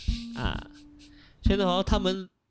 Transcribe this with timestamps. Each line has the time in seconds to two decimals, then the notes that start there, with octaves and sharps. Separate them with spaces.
0.08 A#3
0.45 B3
0.54 D4
1.46 B3
1.92 B3